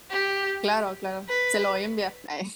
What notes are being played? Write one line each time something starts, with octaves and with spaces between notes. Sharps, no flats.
G4
B4